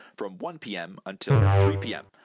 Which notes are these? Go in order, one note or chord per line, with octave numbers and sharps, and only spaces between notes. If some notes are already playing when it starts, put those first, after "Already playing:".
C#3
A2
G2